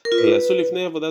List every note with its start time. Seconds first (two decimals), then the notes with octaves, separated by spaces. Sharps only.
0.05 A#4
0.12 F4
0.18 B4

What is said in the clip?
e